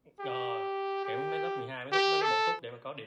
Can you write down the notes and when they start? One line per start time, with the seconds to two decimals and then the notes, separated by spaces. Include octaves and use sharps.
0.20 G4
1.05 G4
1.92 G4
2.22 A4